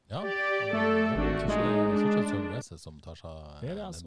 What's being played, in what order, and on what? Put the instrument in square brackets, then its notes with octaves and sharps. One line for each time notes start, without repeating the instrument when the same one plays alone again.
[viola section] G4 D5
[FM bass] A3 [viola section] A4
[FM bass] G#1 [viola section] A3 D4 F#4
[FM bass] G#3 [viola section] D#4
[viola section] D4